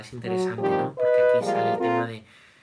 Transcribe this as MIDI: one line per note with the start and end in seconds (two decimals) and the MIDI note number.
0.24 0.46 54
0.58 0.83 51
0.58 0.83 53
0.58 0.83 55
0.58 0.83 60
0.58 0.83 67
0.97 1.36 71
0.97 1.36 75
1.40 1.74 53
1.40 1.74 55
1.40 1.74 56
1.40 1.74 58
1.40 1.74 65
1.78 2.00 60
1.78 2.00 65
1.78 2.00 69
1.78 2.00 70